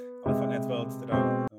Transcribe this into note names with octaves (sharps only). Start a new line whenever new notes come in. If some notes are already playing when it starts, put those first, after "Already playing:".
Already playing: B3
C3 G#3
B2 G#3 C4